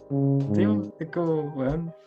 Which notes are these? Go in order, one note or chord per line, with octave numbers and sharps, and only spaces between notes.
C#3
G#2